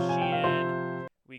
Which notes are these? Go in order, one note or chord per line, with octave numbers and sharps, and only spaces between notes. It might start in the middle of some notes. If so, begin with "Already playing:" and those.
Already playing: C3 F3 C4 F4 C#5 F5
G#5
G5
F5
C3 F3 C4 F4 C5 E5